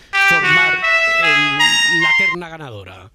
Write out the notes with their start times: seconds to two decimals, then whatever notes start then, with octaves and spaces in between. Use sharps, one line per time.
0.13 G4
0.43 F#4
0.83 E5
1.23 G#4
1.60 A#5
2.01 C6